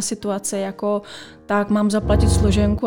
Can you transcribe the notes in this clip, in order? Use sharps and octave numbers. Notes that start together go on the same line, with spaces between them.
C#2 F#2